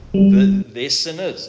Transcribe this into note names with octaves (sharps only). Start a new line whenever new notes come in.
G3